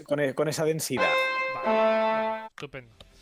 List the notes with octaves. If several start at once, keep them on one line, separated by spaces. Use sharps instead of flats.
C5
A3